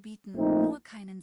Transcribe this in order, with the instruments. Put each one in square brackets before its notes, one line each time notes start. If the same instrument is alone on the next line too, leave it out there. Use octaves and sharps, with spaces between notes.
[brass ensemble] A#1 A#2 A3 C4 D#4